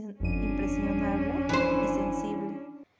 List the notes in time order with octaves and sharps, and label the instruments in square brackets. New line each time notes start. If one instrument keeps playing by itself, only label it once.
[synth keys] G1 F2 D#7 [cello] C#4 D4
[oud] E3 C5